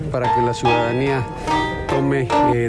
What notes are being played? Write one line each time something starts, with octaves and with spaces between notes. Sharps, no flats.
A#3 A5
D#4 G4 G#5
A#3
D#4 G4
F3
A#3 D4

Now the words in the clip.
para que la ciudadanía tome eh,